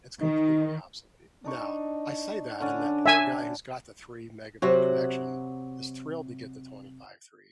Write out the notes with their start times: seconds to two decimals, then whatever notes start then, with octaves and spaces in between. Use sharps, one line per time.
0.20 D#3 D#4
1.44 D4 D#4 C#6
2.60 D3 C#4 D4
3.06 E5 G#5
4.62 C3 F#3 F#4